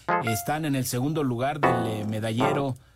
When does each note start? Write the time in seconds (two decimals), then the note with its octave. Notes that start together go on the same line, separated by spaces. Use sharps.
0.09 F3 G#3 G#4 A4
0.27 F5
1.63 F2 E3 B3 F#4
2.40 A2 F3 G3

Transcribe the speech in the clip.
Están en el segundo lugar del eh, medallero.